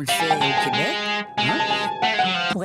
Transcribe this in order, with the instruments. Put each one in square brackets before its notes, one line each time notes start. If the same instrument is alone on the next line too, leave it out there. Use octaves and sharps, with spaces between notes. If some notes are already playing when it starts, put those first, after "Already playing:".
[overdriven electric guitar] G3 [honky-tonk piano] F5
[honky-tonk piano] G#5
G5
[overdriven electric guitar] G#3 [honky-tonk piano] A5
[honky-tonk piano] G#5
[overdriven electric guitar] G#3
[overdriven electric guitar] G#3 [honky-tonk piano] G#5
[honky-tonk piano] A5
A5
G#5
[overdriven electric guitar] A3 [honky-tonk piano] F#5
[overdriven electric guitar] G#3
[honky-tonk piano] F#5
[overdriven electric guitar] F#3
F3